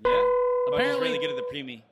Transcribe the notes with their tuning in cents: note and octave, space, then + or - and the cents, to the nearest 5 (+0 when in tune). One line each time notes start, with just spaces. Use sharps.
B4 +0 C6 -40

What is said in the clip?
Yeah. Yeah. Apparently, Apparently- really good at the preemie.